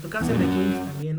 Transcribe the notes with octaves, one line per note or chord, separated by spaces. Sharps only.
E2
A#2
F#2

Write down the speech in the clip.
Tocabas en The Kings, también.